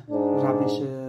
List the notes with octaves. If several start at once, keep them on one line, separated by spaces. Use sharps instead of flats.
G#2 D4